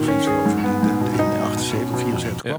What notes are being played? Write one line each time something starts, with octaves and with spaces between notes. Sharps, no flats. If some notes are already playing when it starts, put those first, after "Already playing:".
Already playing: D#3
C#4
G#4
G#2
B3
G#2
B2
D#4
B2
B2
C#4
B2
F2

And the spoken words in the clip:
Range Rover die de, de- in 78 of 74 Ja.